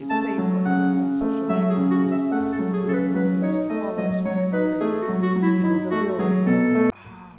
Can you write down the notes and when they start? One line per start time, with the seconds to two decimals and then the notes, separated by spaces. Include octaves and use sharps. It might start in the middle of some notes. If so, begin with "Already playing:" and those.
Already playing: C#3
0.10 A3 A5
0.38 F#3
0.65 C#3 F#5
0.94 C#3
1.21 A3
1.49 F#3 E5
1.70 G#4
1.77 C#3
1.91 F#4
2.04 C#3
2.11 E5
2.31 A3 F#5
2.52 A4
2.59 F#3
2.73 G#4
2.87 C#3 A4
2.94 B4
3.14 F#3 B4
3.42 D#4 C#5
3.69 A3 D#5
3.97 F#3 D#5
4.25 F#3 C#5
4.53 D#4 B4
4.80 A3 G#4
5.01 F#4
5.08 F#3
5.22 F#4
5.36 F#3
5.42 E4
5.64 D#4 E4
5.91 A3 F#4
6.19 F#3 G#4
6.46 B2 A4
6.75 A3